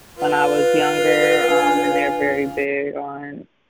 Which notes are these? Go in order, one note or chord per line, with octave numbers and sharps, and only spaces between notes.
F4 B4
D4 F5 G#5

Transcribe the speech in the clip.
when I was younger, um and they're very big on